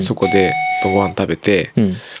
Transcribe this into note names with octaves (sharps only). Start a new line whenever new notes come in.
F#5